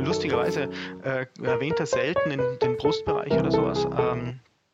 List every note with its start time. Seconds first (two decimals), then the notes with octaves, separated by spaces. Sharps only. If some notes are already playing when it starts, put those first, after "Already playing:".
Already playing: F#2 D#3 F#3
0.10 A4
0.33 A4
1.47 A#4
1.70 A#4
1.93 C5
2.16 C#5
2.39 B4
2.62 A4
2.85 A4
3.07 G#4
3.30 C2 C3 E3 A#4
3.54 A4
3.76 G#4
3.99 A4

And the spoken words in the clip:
lustigerweise äh, erwähnt er selten den, den Brustbereich oder sowas. Ähm,